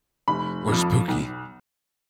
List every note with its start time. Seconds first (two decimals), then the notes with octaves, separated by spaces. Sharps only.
0.28 F1 B5
0.67 F2 F3
1.08 B1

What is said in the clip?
Where's Pookie?